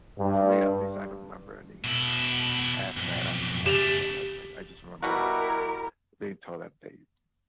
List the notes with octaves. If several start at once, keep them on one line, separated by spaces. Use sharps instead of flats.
G2
B2 E4
B1 F2
C#3 A3 G4 F7
B2 G3 E4 F#4 A#4